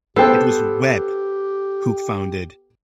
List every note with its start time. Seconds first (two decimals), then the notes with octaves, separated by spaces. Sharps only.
0.16 B3 G4 A4 C5 G5